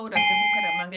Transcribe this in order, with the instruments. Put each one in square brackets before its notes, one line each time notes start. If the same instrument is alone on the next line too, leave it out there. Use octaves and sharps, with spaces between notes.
[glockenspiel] G#5 C7 D#7 G7